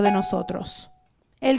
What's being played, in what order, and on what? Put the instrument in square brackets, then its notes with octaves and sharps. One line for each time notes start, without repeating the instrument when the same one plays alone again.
[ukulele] F#5 G#5